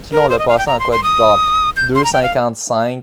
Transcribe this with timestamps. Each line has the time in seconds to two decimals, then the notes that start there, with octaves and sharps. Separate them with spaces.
0.12 A#4
0.30 C5
0.39 D#5
0.49 F5
0.58 G5
0.67 A#5
0.80 C6
0.92 C6
1.04 D#6
1.77 G6
1.95 C6
2.04 A#5
2.13 G5
2.23 F5